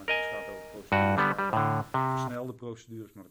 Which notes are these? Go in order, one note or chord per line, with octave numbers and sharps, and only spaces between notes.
A#4 D#5 G#5
G2 F#4
D3 G3 B3
G3
A2 D3
C3